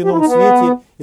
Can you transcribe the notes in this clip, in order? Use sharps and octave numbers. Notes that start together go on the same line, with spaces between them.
G4
E4
D#4
B3